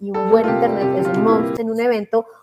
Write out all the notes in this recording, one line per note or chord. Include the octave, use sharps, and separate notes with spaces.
G3 A4
A#3
F4
C3 G4
G3
C3 G4
C3
F4
C3
E4
A#3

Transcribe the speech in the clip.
y un buen Internet es un must en un evento,